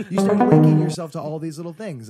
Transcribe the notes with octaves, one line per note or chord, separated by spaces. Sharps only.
G3
G#3
B3
D#3